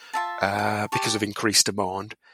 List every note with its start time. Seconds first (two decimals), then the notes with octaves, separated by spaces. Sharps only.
0.13 F4 E5 A5
0.59 A5
0.92 G4 A5 C#6